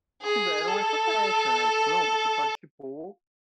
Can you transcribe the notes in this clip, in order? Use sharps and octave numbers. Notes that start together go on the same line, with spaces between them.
G#4
A4